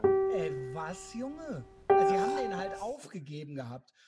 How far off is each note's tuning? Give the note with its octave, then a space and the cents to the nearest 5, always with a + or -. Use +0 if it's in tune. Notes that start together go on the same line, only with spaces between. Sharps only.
G4 -30
G4 -5